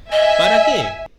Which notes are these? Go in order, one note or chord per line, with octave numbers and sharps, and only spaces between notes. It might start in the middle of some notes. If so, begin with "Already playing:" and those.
D#5 E5 G#5